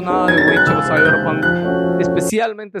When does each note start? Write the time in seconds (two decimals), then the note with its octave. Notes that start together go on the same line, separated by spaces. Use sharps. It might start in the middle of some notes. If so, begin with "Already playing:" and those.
Already playing: F#3
0.09 B3 D#4 G#4 C#5
0.28 F#3 G#6
0.38 A6
0.47 B3 D#4 G#4 C#5 G#6
0.56 F#6
0.67 C#2 E6
0.86 C3 D#3
0.97 F#6
1.05 C#2 G6
1.24 C3 D#3
1.43 F3 F#6
1.62 A3 C#4 F#4
1.82 F3
2.00 A3 C#4 F#4